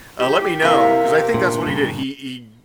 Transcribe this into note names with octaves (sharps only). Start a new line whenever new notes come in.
G4
C3 A#3 E4 E5
G4
A#2 D4
G2 C#3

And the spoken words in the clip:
uh, let me know because I think that's what he did. He he